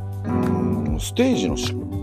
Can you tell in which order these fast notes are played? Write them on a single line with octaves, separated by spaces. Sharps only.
G#3 B2 F#2